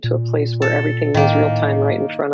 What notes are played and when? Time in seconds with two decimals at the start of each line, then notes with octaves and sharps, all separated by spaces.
0.04 A#2
0.62 A4
1.14 A2 D#3 A#3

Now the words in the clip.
to a place where everything is real time right in front